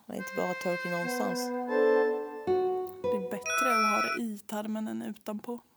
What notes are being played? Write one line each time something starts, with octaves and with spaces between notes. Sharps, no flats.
C5
B3
D4 A4 C5 A5
F#4
B4
E5 F#6 D#7
D7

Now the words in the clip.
det är inte bra att ha turkey någonstans. Det är bättre att ha det i tarmen än utanpå.